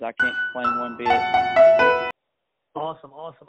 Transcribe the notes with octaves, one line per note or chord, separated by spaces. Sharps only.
F#6
E6
A5
F#5
F#5
E5
B4